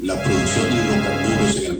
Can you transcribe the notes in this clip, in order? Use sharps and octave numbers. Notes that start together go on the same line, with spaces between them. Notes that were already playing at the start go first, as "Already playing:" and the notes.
G2 C#3 G#3 E5 F5 G#5